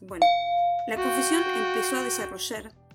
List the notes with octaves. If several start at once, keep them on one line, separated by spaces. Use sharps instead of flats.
F5
F#4 G5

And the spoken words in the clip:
Bueno, la confesión empezó a desarrollar